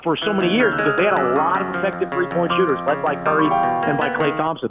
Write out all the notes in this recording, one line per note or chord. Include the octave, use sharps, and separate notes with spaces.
E3 E6 F#6
D#2
C#3 F6 G6
E6 F#6
G#3
D#6 F6
F#3 D#6 F6
E6 F#6
F#2
D6 E6
C#3 C#6 D#6
F#2
F3
F2
C#3
F2
F3 C6 D6
F2
C#3
F2
G3 C6 D6
B5 C#6
E2
F5 G5
B2
A#3
B3
D#3